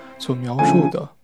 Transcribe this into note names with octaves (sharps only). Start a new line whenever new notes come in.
C#3 F3 A3 D4 G#5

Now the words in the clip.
所描述的